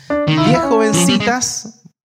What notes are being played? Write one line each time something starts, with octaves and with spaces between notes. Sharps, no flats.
D4
D#3
E4
F4
E4
C#4
E3
F3
G3
G#3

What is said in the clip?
diez jovencitas,